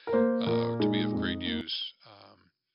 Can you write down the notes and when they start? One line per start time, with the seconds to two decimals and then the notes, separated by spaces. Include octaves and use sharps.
0.07 A#4
0.13 A#3 C5
0.47 A#2 A#4
0.80 G#3 D#4
1.12 F2
1.46 A#3